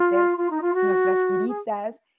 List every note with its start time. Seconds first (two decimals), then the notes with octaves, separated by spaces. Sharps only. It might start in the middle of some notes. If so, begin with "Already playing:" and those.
Already playing: F4
0.37 F4
0.50 D#4
0.61 F4
0.74 F#4
1.48 G#4